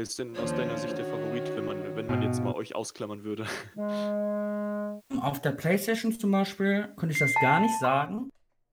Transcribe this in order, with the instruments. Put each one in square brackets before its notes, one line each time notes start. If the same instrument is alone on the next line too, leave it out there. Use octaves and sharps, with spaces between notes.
[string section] D#2 F3 [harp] C#4 D4 G#4 [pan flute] C#5
[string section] D#3 F#4
[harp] G#2 F5 G5 [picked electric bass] B2
[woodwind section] G#3
[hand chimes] C7
A5
C6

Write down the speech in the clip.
ist denn aus deiner Sicht der Favorit, wenn man, wenn man jetzt mal euch ausklammern würde? Auf der Playstation zum Beispiel könnte ich das gar nicht sagen.